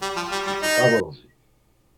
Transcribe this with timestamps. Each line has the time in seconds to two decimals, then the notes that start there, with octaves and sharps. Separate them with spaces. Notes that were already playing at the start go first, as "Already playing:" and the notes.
0.02 G3
0.16 F3
0.32 G3
0.47 G3
0.62 D#4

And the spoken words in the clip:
Los respetábamos.